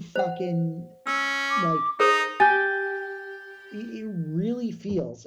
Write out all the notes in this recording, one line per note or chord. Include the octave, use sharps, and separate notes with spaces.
C5 F#5
C#4 E6
D6
D#4 G#4 A#4 C5 D#6
G4 G#5 G6 A6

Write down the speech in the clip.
fucking like it really feels